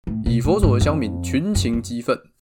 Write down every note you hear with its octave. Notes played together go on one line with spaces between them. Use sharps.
A2
B2
A2
G#2
F2
F#2
F#2